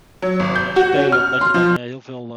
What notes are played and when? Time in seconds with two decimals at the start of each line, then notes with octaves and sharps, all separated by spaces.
0.22 F#3
0.40 G#1
0.56 G6
0.76 F#4
0.95 C#4
1.12 F6
1.41 C6
1.54 F3